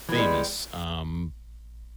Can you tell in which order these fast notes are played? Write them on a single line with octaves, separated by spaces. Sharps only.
E3 B3 G#3 G3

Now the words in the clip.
famous. Um,